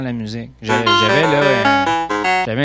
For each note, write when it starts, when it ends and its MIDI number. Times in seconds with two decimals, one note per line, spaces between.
0.69 0.80 47
0.87 1.06 65
1.09 1.19 55
1.22 1.38 45
1.42 1.60 55
1.64 1.82 61
1.86 2.04 52
2.10 2.22 44
2.24 2.43 54